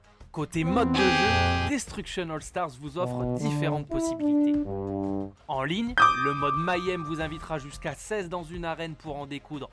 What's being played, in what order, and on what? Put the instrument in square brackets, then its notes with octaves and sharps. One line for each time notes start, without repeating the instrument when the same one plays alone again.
[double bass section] E2 B3 C4
[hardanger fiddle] G4 G#4
[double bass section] F2 A#2
[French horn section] B2
D3
E4
D4
G2
[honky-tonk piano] D6 D#6 G6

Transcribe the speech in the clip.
Côté mode de jeu, Destruction All Stars vous offre différentes possibilités. En ligne, le mode Mayhem vous invitera jusqu'à 16 dans une arène pour en découdre